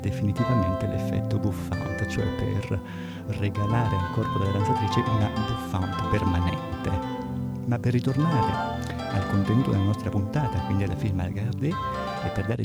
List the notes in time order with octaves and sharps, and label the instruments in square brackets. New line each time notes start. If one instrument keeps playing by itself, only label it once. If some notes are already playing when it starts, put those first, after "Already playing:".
Already playing: [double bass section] D2 C3 F3 C4
[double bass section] D2 C3 F3 C4 [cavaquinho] C5 E5
[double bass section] A2 G3 C4
F2 D3 F3 C4
[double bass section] F2 E3 G3 C4 [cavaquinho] D5
[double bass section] B2 A3 C4 [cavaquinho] B4
[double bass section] G2 F3 B3
G2 E3 A3 C4
[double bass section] D2 D3 F3 B3 [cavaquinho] C5
[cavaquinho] A4
C5
[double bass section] E2 B2 A3 C4 [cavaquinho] B4
[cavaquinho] C5
[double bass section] G2 E3 B3 [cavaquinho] B4
[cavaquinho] A4
G4
[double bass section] E2 B2 A3 C4 [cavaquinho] F4
[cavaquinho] E4
F4
[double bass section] A2 F3 C4 [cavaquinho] G4
[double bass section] F2 E3 A3 C4 [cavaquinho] E5 G5
[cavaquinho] C5 E5
C5
A4
[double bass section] A2 E3 A3 C4 [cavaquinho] G4
[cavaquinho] F4
E4
[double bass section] C2 B2 G3 C4 [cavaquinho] G4
[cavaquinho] A4
B4
[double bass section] F2 C3 G3 B3
G2 F3 B3
[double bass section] C2 B2 A3 C4 [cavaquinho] D5
[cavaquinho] C5
A4
G4
[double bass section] E2 B2 B3 [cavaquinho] D5 F5
[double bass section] D2 D3 G3 B3 [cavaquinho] E5 G5
[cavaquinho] D5 F5
D5 F5
D5
[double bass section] G2 E3 B3 [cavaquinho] F4
[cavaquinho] E4
F4
[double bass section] B2 A3 C4
[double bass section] C2 B2 G3 C4 [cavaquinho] A4
[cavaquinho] G4
G4
[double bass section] D2 D3 G3
G2 D3 G3
[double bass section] D2 C3 G3 C4 [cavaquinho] C5 E5
[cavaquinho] D5 F5
G5
[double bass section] A2 F3 A3 C4 [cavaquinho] D5 F5